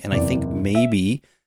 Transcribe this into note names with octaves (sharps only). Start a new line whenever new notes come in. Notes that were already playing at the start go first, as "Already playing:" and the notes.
F#1 E2 C3 D5
E5